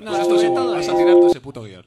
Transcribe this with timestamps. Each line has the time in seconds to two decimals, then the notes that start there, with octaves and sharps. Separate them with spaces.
0.09 F4 C5 D#5 G5
0.91 F4 C5 D#5 G5